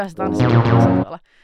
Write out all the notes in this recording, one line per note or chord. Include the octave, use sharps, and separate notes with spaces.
F2 G#2
B2
A#2
F#2 A#2